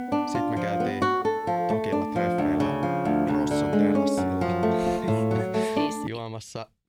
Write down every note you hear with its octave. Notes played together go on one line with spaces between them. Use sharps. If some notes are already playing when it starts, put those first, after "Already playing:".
Already playing: B3
D4
F4
F3
B3
F#4
A4
F3
A3
D4
F3
D2
C#3
F3
D2
D2
D3
G#3
C#4
F#2
F3
A3
F4
A2
F#3
A3
D4